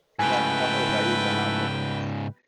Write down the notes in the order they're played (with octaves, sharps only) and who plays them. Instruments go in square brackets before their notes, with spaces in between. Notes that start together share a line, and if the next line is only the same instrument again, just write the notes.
[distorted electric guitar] G#2 C#3 [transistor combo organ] A3 E4 F#4 [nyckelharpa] B4 G5 [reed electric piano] G#5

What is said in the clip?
やった方がいいかなと思います。